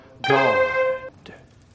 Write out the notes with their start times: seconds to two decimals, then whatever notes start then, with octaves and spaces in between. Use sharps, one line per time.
0.24 G5
0.30 G#4
0.36 C5